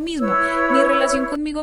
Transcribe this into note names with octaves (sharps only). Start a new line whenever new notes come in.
E4 B4 C#5 E6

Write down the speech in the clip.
mismo. Mi relación conmigo